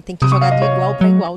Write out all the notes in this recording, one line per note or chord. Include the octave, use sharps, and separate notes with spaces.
C3 D#6
C#6
F5
D#5
C#5
F#3